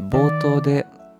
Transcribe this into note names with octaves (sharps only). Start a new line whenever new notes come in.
D#3 D5